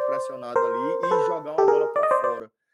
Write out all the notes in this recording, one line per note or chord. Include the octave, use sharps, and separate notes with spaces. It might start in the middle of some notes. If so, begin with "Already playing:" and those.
Already playing: C5 D5
A#4 C5
C5
A4 B4
G4 A4
G#4 A#4
D5
D#5
C5 D5
C5 D5